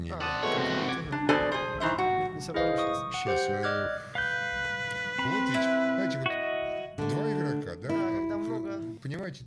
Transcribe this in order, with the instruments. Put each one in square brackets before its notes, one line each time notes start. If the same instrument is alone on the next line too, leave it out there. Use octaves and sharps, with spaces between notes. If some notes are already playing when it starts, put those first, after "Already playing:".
[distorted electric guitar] C4 F#5 [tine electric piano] D5 A5 D#6
[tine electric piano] B2 G#3 A3 [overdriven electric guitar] C#5
[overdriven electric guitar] C3 F#4
[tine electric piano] D6 G#6
[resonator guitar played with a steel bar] D4
B2 D4 A4 C5 D5 G#5
G#4 C5
D#3 E3 C5 E5
F#4
[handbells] E4 G#4 B4 C5 D#5 F5
C#6 D#6
F#5
G4 C5 F#5 G6
D5 D#5 D6 F6 F#6 G#6
[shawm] B4 [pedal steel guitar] F5 G6
[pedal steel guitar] C4 B5
[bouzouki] E4
[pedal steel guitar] F#4 D#5
[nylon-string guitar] D3 A3
E4